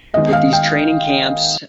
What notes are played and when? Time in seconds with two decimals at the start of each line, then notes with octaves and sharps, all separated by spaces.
0.14 D#3 G#3 B3 D#5
0.33 F5
0.53 G5